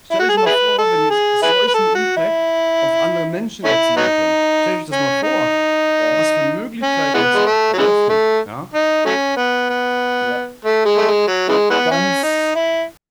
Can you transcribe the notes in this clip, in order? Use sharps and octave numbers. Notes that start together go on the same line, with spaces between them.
E4
F#4
G#4
A4
E4 G#4 B4
A4
G#4
E4 G#4 B4
B4
A4
F#4
E4
A3 C#4 E4
F#3 B3 D#4
C#4
D#4
C#4
E3 G#3 B3
G#3
A3
F#3
C#3 E3 G#3
A3
D#4
F#3 A3 C#4
B3
B3
A3
G#3
A3
G#3
F#3
C#3 E3 G#3
E3 G#3 B3
C#4
D#4
E4